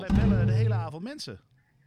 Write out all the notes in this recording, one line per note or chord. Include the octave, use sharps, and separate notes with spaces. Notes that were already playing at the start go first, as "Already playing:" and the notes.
G3
B2
A2